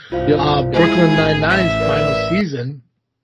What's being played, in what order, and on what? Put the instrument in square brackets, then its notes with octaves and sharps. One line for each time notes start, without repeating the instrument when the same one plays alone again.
[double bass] C2 G2 [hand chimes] F4 C5 F5
[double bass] G#3 E4 [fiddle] G#4
[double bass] A1
[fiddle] E5
[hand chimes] A#4 B4 D5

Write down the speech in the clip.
Yep, Uh, yep. Brooklyn Nine-Nine's final season,